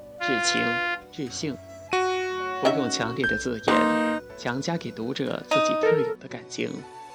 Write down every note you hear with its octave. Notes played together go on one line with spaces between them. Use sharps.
F4
F#4 D#7
C#4 D#4 E5
G6
A#3 D#4 B4 C6
D#4
A4 A#4